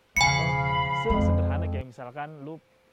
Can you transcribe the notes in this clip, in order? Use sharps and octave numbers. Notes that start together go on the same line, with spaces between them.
E1 C#3 F3 F5 G#5 B5 C#7
F2 G#3